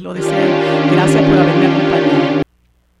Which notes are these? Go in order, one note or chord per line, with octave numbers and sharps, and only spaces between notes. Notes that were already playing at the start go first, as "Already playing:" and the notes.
D#3 C#4 D4 F4 G4